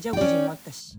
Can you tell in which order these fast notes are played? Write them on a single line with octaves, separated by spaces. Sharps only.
G5 D5 C#4